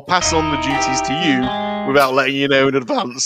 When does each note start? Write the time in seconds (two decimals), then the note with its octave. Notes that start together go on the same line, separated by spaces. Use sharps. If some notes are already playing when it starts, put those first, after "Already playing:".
0.21 E1 D#4 E4 D#5
0.70 G4 E5
1.21 G3
1.43 A1 G#3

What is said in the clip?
pass on the duties to you without letting you know in advance.